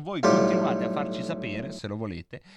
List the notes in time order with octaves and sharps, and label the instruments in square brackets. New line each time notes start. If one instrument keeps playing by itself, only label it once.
[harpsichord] B1 A2 G3 F4 G4